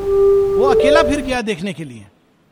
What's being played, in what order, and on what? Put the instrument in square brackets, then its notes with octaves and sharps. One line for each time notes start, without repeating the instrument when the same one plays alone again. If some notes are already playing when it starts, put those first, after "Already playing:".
Already playing: [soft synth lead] G4
A4
D5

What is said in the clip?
वो अकेला फिर गया देखने के लिए।